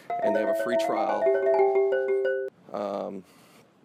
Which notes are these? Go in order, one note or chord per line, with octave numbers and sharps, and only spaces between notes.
A#4 F5
E5
E4
C#5
E4 E5
C#5
E5
E4
F5
E4 G5
C5 G#5
E5
G4
C#5
G4 E5
G#5
G4 G5
G4
C5
G4
C5